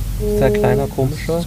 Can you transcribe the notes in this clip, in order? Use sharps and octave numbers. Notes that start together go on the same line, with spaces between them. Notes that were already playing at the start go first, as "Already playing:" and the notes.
G#3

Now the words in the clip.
Sehr kleiner, komischer.